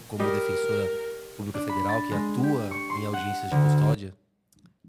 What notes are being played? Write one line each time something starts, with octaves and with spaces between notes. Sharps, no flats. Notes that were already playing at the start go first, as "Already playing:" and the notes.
G3 A#4 D#5
D4
B5
A6
G#3
G4
C#6
C6
F#5
D2
E6